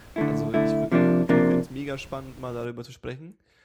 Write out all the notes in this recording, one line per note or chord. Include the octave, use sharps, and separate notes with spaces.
D3 A3 E4
D3 A3 E4
C3 F3 A#3 D4
C3 F3 A#3 D4